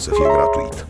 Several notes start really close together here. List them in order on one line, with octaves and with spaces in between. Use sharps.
G#4 C6 C#5 E5 A#5